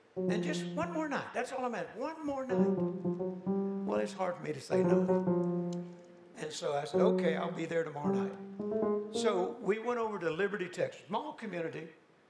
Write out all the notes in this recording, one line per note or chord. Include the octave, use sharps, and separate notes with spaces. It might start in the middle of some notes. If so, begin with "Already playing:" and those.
F#3
F3
F#3
G3
F#3
F3
F3
F#3
G3
F#3
F3
F#3
F#3
F3
F#3
G3
G#3
A3
G#3
A#3